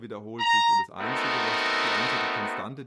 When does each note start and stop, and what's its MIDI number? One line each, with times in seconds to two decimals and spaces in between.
0.40 0.80 82
1.01 2.61 57
1.01 2.61 59
1.01 2.61 60
1.01 2.61 63
1.01 2.61 66
1.01 2.61 70